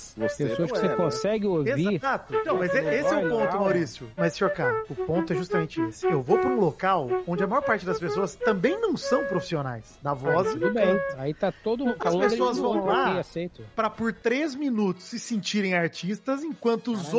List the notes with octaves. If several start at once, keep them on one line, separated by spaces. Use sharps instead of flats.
D5
C#5
A4
A4
F#4
C#5
D5
C#5
B4
C#5
D5
D5
D5
B4
A4
F#4
E4
F#4
G#4
E4
F#4
F#4
F#4
G#4
C#5
A4
G#4
A4
B4
B4
C#5
C#5
B4
A4
B4
C#5
B4
A4
G#4
F#4
F#4
E4
G#4
F#4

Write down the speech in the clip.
você pessoas não que é, você né? consegue ouvir. Exato. Então, É, mas não esse é o ponto. Maurício. Mas, senhor K, o ponto é justamente esse. Eu vou pra um local onde a maior parte das pessoas também não são profissionais da voz Aí, e tudo do bem. canto. Aí tá todo mundo. As pessoas vão outro, lá-. Pra por três minutos se sentirem artistas, enquanto os Caralho.